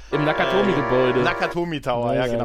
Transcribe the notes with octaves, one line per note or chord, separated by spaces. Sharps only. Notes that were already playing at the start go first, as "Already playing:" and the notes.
E4 F4 G4 A#4 C#5 D5